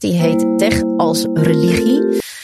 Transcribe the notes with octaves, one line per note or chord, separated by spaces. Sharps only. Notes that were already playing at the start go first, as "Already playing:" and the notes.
G3 A#3 E4 C5
A3 C4 F4 A#4
A4
G4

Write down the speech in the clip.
Die heet Tech als religie.